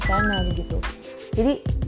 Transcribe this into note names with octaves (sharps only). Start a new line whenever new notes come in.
B6
E6
G#6
G6
F#7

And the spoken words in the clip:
sana begitu. Jadi